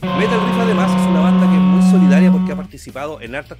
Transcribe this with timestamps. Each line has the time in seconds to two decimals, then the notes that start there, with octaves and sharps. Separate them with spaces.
0.03 F#3 C5